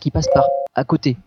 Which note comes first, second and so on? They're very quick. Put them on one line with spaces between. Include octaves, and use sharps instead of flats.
C5 C#5 F5